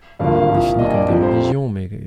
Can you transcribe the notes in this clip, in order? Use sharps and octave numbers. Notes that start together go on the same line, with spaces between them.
G#1 G2 D3 F3 A#3 F5
F5
C2 A#2 F3
A#1 A#2 G3 D4 D#5
D5
F1 F2 C3 F3
C5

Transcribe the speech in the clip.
définies comme des religions, mais,